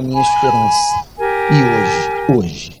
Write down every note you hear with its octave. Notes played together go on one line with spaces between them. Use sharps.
G#5 B5
G4 A#4 G#5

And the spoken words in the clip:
minha esperança. E hoje, hoje,